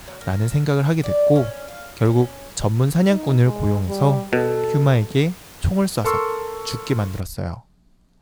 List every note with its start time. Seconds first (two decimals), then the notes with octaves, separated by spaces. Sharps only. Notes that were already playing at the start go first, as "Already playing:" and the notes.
0.07 F#3
0.21 A#4
1.04 D5
1.36 C#4
1.68 F5
2.05 C#4
3.08 D#4
3.45 G#3
3.89 G3
4.33 B2 A4
6.04 A4 A#4 C6 C#6 E6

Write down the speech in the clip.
라는 생각을 하게 됐고, 결국 전문 사냥꾼을 고용해서 퓨마에게 총을 쏴서 죽게 만들었어요.